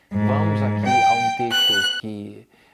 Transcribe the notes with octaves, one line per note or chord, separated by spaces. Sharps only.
G#2
G5
F#6